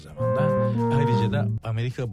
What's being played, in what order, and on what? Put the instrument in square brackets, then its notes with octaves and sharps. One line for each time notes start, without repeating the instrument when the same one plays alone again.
[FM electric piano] A#2 [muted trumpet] C5
[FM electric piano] G3
A#2
[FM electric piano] A#3 [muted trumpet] A#4
[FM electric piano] A#2
G3
A2